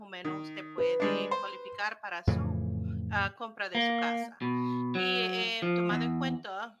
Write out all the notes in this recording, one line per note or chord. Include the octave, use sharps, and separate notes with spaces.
D#3
B4
G3 G#3 D4
C5
F2 A2 C#3 E3
A#3
B2
F#3
F3
E2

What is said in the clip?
o menos usted puede cualificar para su ah, compra de su casa. Y eh, tomado en cuenta,